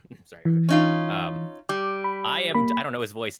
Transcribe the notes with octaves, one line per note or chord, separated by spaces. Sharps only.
E3
C#4 D#4 F4
G3 D6
B5
A#3 B5